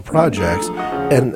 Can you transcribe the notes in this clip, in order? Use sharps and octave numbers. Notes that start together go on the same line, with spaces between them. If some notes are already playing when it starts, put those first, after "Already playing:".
D#1 F#3 A3 D4
G#2 G#4 A4 A#5
F3
F#4 D#5 F#5
D#2 C#3 F3 F6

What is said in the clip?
projects and,